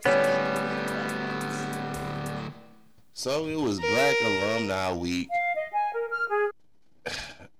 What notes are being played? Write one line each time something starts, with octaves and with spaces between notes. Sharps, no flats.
D2 A2 G3 B3 C#4
A#4
F5
D#5
G#5
A#4
F6
G#4